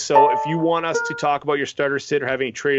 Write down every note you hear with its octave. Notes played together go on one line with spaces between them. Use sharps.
A4 D5 D#5 A5
A#4